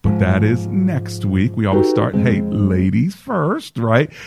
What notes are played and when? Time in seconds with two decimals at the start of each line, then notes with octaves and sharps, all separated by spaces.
0.04 G#2 F3
1.72 D#4 F#4 G4 A4 B4
2.13 F2 G#3 C4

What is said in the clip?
But that is next week. We always start, hey, ladies first, right?